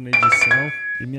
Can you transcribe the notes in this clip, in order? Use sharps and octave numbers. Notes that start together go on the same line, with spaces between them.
D7
E6
C#7
D7
G#6